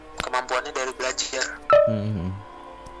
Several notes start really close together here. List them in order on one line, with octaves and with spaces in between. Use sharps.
E6 D5 D#5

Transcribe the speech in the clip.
kemampuannya dari belajar Hmm.